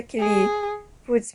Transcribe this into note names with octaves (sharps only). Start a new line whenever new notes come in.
G#4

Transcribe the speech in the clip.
aquele, putz,